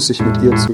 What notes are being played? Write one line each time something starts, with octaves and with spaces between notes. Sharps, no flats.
E1 A2
A2